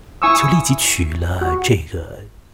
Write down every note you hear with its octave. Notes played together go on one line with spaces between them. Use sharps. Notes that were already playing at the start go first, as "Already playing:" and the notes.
E4 G#5 C#6 D#6 E6
F#4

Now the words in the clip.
就立即娶了这个